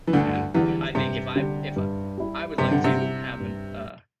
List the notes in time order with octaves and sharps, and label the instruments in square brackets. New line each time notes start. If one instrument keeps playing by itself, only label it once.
[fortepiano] E3
[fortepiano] D2 D3 [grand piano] G2
[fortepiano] E2 E3 [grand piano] D3 G3 D4 G4
[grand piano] G2 [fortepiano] C3
[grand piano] D3 G3 D4 G4
G2
G3 E4 G4
[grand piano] G2 [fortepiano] C3
[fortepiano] D3
C3
[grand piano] G3 E4 G4
G2